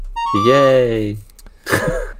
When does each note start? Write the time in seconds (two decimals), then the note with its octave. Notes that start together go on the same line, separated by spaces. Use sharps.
0.16 A#5
0.26 C#6
0.35 D6